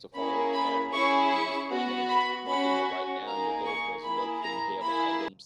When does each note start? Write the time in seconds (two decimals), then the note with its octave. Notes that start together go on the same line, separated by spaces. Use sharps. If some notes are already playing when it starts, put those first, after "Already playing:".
0.14 A#3 C#4 E4 G#4 B5
0.53 B5
0.92 C#4 E4 G#4 C#6
1.31 C#6
1.71 B3 F#4
2.09 B5
2.47 C#4 F#4 B5
3.26 A#3 D#4 G#4 A#5
3.65 C#6
4.04 A#3 E4 G#4 B5
4.42 A#5
4.82 A#3 E4 G#4 B5